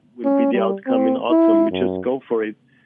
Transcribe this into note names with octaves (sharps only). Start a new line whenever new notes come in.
C#4
G3
C4
E4
F#2